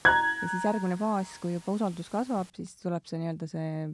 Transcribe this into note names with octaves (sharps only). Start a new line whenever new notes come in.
A#5 F#6 G#6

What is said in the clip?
ja siis järgmine faas, kui juba usaldus kasvab, siis tuleb see nii-öelda see